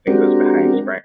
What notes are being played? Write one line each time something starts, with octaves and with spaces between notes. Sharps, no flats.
G#3 C4 D4 F#4 G4 A#4